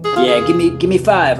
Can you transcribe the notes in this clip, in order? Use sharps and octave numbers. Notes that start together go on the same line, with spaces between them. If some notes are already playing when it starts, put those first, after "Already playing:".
G#4
F4
G#4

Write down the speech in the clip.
Yeah, give me give me five.